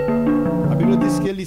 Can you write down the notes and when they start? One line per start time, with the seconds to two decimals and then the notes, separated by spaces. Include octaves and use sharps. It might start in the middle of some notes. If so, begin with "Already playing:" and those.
Already playing: D3 B4
0.08 A#3
0.27 D4
0.46 F3
0.64 D3
0.83 A#3
1.01 D4